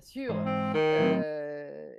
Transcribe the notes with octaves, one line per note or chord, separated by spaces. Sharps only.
G#2 E3 C5
C4
D#3 G5
A2 F#3 C4